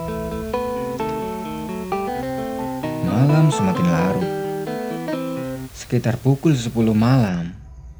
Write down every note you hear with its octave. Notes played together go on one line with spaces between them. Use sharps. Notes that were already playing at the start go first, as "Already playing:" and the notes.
Already playing: E3 E4
A3
A3
A3 B3 B4
C3
D#3 A3 A4
F#3
D#3
F#3
G3 A3 G4
B3
C3
C4
A3
C3
B2 D#3 D#4
B3
E3 B3 E4
A3 B3 A4
D#3 C4 C5
D#3 B3 B4
D#3 G3 G4
D#3
A3 B3
E3
D#4
E3 C4
C3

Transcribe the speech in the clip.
Malam semakin larut. Sekitar pukul 10 malam,